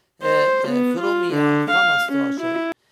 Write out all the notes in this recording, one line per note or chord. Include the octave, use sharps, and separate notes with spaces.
C5
B3
F4
D3
F5
C#4
E4